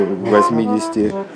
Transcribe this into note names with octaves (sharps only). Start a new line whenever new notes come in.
A#2
F4
D#3
B3
E4
E2
G3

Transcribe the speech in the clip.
80,